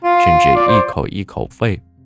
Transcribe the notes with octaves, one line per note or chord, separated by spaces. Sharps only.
F4
D5
C5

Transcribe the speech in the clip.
甚至一口一口喂，